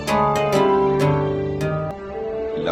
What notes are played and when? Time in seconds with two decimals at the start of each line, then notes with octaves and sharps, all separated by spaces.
0.07 G#3 A3 G#4 B4 C#5
0.35 C5 D#5 F#5
0.52 G3 C4 E4 F4
0.99 G2 D3 C#5
1.61 D#3